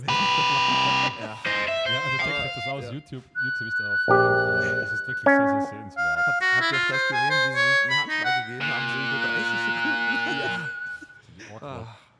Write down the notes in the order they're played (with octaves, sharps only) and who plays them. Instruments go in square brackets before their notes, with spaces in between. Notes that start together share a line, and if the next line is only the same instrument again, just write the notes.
[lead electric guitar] C3 B4
[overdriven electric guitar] C5 D#5
E5
C5
F5
[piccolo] F#6
[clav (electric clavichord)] A#1 G4
C#4
[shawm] F5
F5
F#4
E4
F4
C5
G#5
C5
C#5
B5
D#4
F#5
[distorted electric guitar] A#2 [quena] F#6